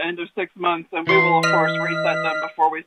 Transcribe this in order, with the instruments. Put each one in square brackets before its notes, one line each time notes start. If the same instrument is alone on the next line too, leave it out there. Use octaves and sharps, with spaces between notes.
[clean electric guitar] E3 C6
[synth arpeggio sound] D#5 F6 B6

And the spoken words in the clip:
end of six months, and we will of course reset them before we